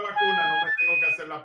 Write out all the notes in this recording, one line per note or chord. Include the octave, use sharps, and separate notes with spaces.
G#5
A6
D#7